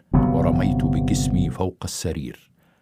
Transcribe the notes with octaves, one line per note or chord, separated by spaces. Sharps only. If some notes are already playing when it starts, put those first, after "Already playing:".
G1 C3 F#3 B3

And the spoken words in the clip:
ورميت بجسمي فوق السرير.